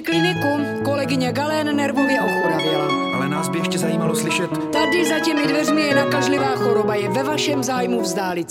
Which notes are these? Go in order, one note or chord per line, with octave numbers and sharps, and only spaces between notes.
E3 G#5
A2
A3
A2
E3
A2
A3
A2
C#4 A5
F#3
A5
E4
C#6
F#3
C#4 C#6
F#3
E4
F#3
A3
D#3
E4
D#3
A3 B5
D#3
G#5
E4
D#5
D#3
G#3 D#5
B2 C#5
D#4 F#4
B2 G#4
G#3 G#4
B2
D#4
B2
B3
F#3
E4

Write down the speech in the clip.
kliniku. Kolegyně Galén nervově ochuravěla. Ale nás by ještě zajímalo slyšet... Tady za těmi dveřmi je nakažlivá choroba. Je ve vašem zájmu vzdálit